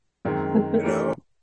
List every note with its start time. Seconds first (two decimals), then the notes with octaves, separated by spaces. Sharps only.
0.25 F#2 D#3 G#3 C4
0.83 E3 A3 D4 G4 A#4